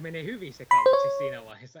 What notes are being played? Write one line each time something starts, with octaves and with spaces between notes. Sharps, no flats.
B5
C6
C5
C#5